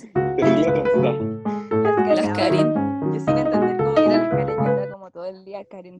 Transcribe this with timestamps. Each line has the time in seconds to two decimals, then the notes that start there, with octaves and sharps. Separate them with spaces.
0.15 C#2 F#4
0.42 C#3 F#3 A3 E4
0.67 C#2 B4
0.85 B4
0.93 C#3 F#3 A3
1.03 A4
1.20 A2
1.45 G#3
1.71 A2 A4
1.85 G#4
1.97 G#3 F#4
2.10 D#4
2.23 G#2
2.40 E4
2.50 D#3 F#3
2.58 D#4
2.75 G#2 C#4
3.02 D#3 F#3
3.27 C#2 D#4
3.45 D#4
3.53 B2 G#3
3.62 F#4
3.79 C#2 A4
3.96 D#4
4.05 B2 G#3
4.14 E4
4.31 C#2 B4
4.48 A4
4.58 C#3 G#3
4.66 B4